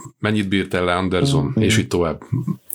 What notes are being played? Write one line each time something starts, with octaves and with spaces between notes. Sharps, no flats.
C#3
A2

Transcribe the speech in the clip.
mennyit bírt ellen Anderson, és így tovább